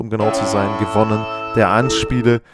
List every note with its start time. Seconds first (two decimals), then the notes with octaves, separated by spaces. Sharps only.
0.20 A2 C#4 C#5 F#5 E6
1.82 E4 A4